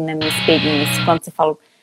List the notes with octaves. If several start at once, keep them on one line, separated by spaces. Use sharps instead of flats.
B1 C#4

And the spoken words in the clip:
na minha experiência quando você falou,